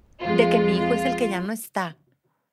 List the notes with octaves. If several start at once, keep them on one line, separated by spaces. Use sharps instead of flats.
F2 F3 G#3 F4
F4